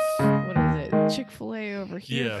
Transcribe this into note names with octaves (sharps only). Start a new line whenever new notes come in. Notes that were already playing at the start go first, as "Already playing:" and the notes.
Already playing: D#5
C#3 G#3
D#2
D#3 G#3